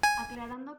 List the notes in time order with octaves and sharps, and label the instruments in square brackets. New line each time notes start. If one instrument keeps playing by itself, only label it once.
[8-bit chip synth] G#5